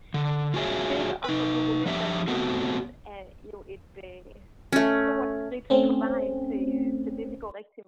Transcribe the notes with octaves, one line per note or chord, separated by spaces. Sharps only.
D3
F4 F#4 G#4 A4 C#5 E5
D#4 B4
F3 D4 G4 E5
A3 B3 C4 F#4
A3 C#4
A3 C4 C#4